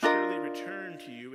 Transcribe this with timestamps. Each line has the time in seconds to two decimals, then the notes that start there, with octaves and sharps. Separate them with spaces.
0.03 D4 F4 A#4 D#5